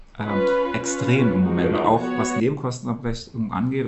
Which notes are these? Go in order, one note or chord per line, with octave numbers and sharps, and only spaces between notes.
C#4 F4 B4
C#4 F4 B4
F3 G#3 D#4 F#4
B3 F#4 C#5